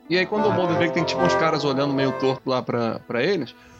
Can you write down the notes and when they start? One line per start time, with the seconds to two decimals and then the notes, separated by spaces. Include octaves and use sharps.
0.08 D2
0.30 D2
0.36 D4
0.48 F3 E4
0.61 F4
0.75 C3 G4
0.96 F2 F4
1.18 F2 G4
1.40 E3
1.63 C3
1.85 F2
1.98 D5
2.07 F2 C5